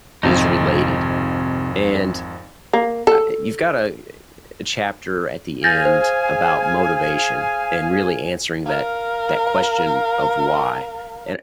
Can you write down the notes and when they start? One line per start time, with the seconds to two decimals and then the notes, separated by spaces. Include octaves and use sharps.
0.23 G#1 F2 C3 D#4
2.73 A#3
3.07 A4
5.64 G#4 F5 G#5 G6 A6 A#6
5.85 C5
8.66 A#4 F5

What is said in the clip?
is related. And you've got a, a, chapter at the end about motivation and really answering that that question of why. And,